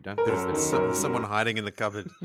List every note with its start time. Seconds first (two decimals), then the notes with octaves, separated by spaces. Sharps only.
0.18 A#4
0.29 F#2 A4
0.51 D#3
0.72 F#2 A#4
0.95 G3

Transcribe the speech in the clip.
Don't put There's, pin in some, that. there's someone hiding in the cupboard,